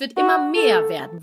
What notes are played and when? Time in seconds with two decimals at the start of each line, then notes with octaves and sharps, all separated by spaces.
0.17 F#4
0.55 A4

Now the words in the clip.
wird immer mehr werden,